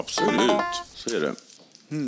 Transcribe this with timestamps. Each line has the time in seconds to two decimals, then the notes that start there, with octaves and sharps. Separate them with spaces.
0.18 A4
0.28 D4
0.38 G3
0.49 G#3
0.59 F4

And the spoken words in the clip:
Absolut, så är det.